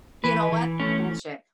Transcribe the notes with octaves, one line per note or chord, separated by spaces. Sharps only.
E3 B4
E3
A3 C#4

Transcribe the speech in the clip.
you know what? Bullshit.